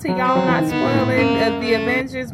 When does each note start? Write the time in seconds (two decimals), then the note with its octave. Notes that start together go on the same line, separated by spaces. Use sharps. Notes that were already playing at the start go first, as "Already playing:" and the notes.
0.08 F#3
0.24 C4
0.35 F#3
0.47 E3
0.59 D#3
0.70 D#3 B3
0.84 A#2
0.94 A2
1.16 F#2 A#3
1.63 A3